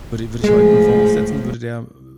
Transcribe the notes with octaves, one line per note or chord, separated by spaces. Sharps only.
A2 F3 G#3 G#4